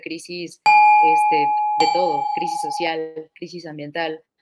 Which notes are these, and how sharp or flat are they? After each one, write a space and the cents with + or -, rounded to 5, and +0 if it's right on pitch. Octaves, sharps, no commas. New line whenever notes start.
G#5 +25
G#5 -30